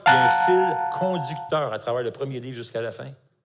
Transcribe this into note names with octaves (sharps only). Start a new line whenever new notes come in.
F5 F#5 A5 A#5 F#6